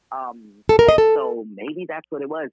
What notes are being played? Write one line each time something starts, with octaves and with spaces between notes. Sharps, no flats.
A4
A#4
D#5
A4